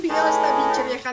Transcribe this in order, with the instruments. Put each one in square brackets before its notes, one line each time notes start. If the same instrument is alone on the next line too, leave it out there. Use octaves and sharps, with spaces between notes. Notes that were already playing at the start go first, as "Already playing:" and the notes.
[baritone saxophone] A2 [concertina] G#4 B4 D#5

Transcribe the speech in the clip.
video esta pinche vieja